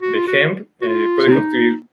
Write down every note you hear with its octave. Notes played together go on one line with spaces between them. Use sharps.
F#4
F4
F#4
F#4
F4
D#4